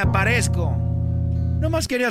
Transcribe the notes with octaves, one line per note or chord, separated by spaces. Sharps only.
E2 A#2 F#3 A#3